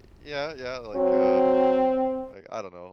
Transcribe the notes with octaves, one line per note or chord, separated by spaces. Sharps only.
F#3 C4